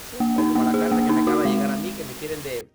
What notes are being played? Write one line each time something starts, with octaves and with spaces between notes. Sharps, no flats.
A#3
D#4
A#3
G#4
A#3
D#4
F#4
G#3